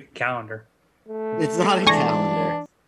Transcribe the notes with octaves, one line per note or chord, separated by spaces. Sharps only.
A3
E3 G#3 D4 G#5 C#6 A#6